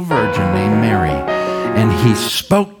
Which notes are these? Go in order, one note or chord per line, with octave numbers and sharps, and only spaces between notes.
A#4
D#2 B4
D#2
F#3
D#3
F#4
C#4
F#3 D#5
F#3
A#2
G#3
A#2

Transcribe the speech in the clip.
virgin named Mary and he spoke